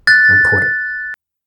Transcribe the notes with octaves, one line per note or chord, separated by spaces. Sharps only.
F#6 A6